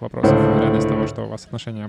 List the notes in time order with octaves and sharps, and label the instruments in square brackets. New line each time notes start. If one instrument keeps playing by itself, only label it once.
[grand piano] C#2 A2 D3 C5